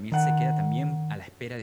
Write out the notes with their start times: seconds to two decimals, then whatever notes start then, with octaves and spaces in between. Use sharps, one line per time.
0.12 D#3 F#5